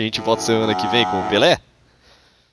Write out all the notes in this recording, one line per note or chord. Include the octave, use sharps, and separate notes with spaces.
A2
F#2
F#2
A2